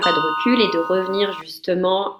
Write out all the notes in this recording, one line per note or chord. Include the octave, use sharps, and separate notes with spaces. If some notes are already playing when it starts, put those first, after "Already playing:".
A#5 C6 D#6 F#6 F7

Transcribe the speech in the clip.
pas de recul et de revenir justement